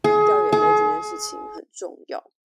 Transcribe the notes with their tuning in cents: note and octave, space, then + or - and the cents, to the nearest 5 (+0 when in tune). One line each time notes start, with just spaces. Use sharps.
G#4 +25
G#4 +35